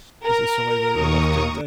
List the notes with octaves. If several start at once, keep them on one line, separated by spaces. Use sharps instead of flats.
A#4
D#2 C#6 D#6